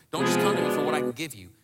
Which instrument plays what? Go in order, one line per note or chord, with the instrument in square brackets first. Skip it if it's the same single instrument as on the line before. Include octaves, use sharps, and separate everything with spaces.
[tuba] C3 [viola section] F3 G#3 B3 E4 G#4
[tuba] B2 [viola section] G#3 B3 D4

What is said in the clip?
don't just come to me for what I can give you.